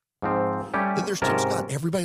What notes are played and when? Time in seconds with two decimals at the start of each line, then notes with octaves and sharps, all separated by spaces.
0.22 G#2 F3 C4
0.74 G3 A3 C#4 G4
1.22 G#2 C3 C#4 A#4 A5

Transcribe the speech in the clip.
Then there's Tim Scott. Everybody